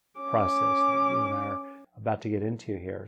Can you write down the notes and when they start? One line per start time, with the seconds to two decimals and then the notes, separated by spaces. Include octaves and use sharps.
0.20 C#4 D6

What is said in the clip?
process that you and I are about to get into here.